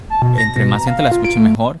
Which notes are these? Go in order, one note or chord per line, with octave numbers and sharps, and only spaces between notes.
A5
B2
A#6
B2
A#5
F5
F4
D7
A3